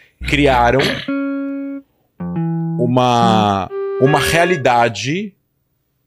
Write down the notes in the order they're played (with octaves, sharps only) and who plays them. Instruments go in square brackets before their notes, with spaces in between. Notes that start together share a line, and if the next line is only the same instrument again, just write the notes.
[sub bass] B1
[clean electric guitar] C#4
F2
E3
F#3
[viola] G4
[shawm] C#5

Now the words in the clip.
criaram uma, uma realidade